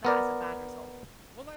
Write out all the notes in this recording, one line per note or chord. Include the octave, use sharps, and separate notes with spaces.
B3 A#4 D5